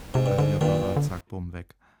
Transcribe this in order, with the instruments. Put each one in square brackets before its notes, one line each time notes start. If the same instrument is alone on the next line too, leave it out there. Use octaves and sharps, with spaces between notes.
[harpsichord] G#2 [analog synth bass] C3
[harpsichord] G2
[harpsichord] G#2 [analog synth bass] D3
[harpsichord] G2 A#2 [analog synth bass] D#3
[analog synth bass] D3